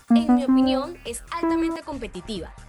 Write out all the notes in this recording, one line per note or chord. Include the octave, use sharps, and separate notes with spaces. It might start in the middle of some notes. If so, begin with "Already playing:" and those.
A#3
B3
C4
E4